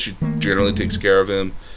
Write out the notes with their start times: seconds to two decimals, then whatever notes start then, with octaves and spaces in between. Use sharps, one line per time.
0.22 D#3 A3 A#3
0.59 E1 F#2 G#3 A3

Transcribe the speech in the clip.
She generally takes care of him.